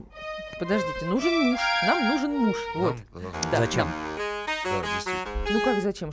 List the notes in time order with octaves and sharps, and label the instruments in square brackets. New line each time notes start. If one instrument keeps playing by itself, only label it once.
[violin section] D#5
C5 C6
E5 D6
F5 G5 A#5 F6 G#6 D7
A#4
[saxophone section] D#2
G#3
D#4
F#3
G#3
F#3
G#2
G#4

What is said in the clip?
ну, подождите, нужен муж. Нам нужен муж. Вот. Да, Зачем? нам. Да, действительно. Ну как зачем?